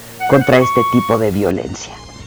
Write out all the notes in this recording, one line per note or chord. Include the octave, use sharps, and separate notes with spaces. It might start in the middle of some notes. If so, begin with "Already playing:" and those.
F#5
C5
F#5
G#4
C#6